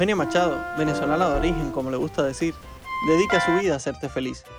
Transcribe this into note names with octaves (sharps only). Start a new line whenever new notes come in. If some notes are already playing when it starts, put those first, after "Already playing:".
E4 F4
F#2 D3 D4 B4
E1 E4 F#4 A4 E5
C6
B4 C5 F5 G5 B5 A6